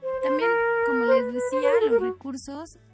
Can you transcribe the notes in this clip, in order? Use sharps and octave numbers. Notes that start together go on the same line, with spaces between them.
C5
C5
A#4
C5
B4
B4
C5
B4 C#5
A#4
A4
A#4
F#4